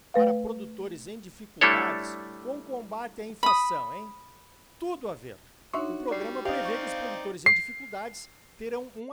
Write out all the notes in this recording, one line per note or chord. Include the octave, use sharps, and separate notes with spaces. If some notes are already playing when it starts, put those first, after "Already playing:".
A3 B4 F5
G3 A3 D4 E4 A4 C#5
B5 D#6
D4 D#4 F#4 C#5 E5 C6 C#6
G3 D5 C7
C4 D#4 G4 D5 D#5 F5
C#6
C7